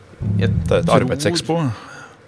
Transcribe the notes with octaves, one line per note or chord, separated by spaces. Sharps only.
C#2 G#2 F3 F#3
E1 A#1 E3
E3 F3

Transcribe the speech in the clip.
Jeg Det er et tror- arbeidsekspo.